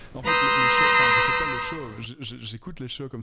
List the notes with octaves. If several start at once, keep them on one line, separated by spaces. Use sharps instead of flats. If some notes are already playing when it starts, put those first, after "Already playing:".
B4 A#5 C6 D#6 E6 G6